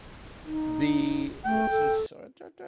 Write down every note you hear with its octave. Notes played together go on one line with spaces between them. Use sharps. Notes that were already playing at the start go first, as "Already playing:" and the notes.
D#4
A3 G5
A4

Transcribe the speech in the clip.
the what's this uh,